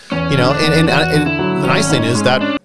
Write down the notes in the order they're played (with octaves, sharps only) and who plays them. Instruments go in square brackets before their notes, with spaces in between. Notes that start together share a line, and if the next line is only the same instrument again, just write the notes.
[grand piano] E2 [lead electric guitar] C#4
[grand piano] D3
[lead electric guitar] D4
[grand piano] E2
[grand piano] E2 [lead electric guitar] F#4
[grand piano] D3
[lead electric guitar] E4
[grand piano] F#3
[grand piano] G#1 [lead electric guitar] C#4
[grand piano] G#2
G#3
[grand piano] C#4 [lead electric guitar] D4